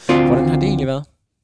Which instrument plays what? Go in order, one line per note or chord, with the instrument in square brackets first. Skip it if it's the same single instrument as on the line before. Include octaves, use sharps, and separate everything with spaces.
[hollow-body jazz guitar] D2 C4 F4